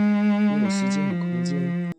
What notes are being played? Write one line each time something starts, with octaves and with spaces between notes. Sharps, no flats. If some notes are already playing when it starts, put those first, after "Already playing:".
Already playing: G#3
G3
F3